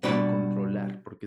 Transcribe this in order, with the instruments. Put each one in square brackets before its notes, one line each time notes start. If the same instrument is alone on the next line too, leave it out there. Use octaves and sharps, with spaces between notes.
[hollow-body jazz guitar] B2 G3 D4 F#4 D5 B5